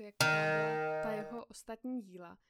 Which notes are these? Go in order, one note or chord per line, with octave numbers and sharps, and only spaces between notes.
D#3